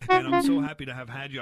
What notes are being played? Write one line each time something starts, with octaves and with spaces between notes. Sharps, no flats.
E4 F#4
C#4
F4
C#4